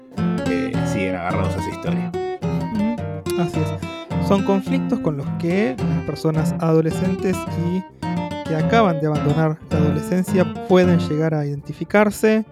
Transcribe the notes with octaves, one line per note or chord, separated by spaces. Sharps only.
G#2 F3 A3
C#4
C4
E2 B2 C#4
F#2 D#3 D#4
D4
D#4
E4
A#2 F3 F#4
F#4
E2 C3 F3 G#4
D#4
D#4
D4
G2 D#3
F4
G2 D#3 E4
E4
F2 C3 D#3 D4
C4
A#2 F3 C4
G#2 E3
F#4
F2 C#3 E3 G4
E2 C#3 F3
E2 B2 G4
G4
F#4
E4
G2 D#3 D#4
A#2 F3 D#4
D4
D4
C#4
F2 C3 E3 C#4
E2 C#3 E3 C4
B3
F#2 D3 F3 A3
G#2 D#3 G#3
A3
A#3
B3
G2 D3 F3 C4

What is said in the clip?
eh, siguen agarrados a esa historia. Así es. Son conflictos con los que las personas adolescentes y que acaban de abandonar la adolescencia pueden llegar a identificarse.